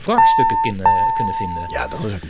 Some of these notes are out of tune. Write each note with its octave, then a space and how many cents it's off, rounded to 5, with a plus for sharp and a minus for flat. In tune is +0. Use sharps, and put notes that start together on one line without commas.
A5 +35
A5 +30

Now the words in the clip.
wrakstukken kunnen, kunnen vinden. Ja, dat is ook